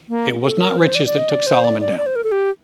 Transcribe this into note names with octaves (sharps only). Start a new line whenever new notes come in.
A#3
A4
A#4
C5
D5
D5
D#5
D5
C5
D5
D5
D#5
D5
C5
A#4
A4
G4